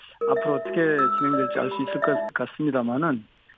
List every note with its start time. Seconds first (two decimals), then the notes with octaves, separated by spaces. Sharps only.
0.21 A#4
0.36 E5
0.65 F#4
0.80 F#4
0.99 E6
1.18 E6
1.33 D5
1.55 G4
1.71 B5
1.88 D5
2.02 E5
2.15 D#4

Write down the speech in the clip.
앞으로 어떻게 진행될지 알 수 있을 것 같습니다만은